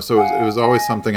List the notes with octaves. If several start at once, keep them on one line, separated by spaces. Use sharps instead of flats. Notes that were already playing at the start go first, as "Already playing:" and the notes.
F5 F#5 G#5
D#5 G#5